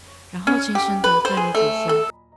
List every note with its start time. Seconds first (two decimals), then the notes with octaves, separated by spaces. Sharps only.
0.47 C#4
0.75 G4
1.04 B4
1.25 C5
1.37 G#4
1.55 A3
1.89 A4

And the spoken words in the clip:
然后轻声的对女主说